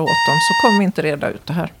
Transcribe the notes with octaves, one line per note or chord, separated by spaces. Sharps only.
A#5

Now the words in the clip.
åt dem, så kommer vi inte reda ut det här.